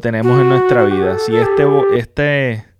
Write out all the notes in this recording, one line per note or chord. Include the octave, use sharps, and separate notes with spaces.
F#4
F#4
G4
A4
A4
G4